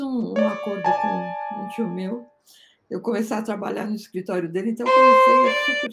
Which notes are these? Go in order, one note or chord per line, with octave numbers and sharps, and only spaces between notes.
C#5 D5
D5 G#5 A5
C5
D5